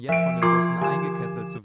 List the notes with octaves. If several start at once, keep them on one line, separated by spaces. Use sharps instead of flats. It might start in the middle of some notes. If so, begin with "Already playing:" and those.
F3 E5 D7
F3 F4 C6 D6 G#6 C7
D3 F3 G#5 E7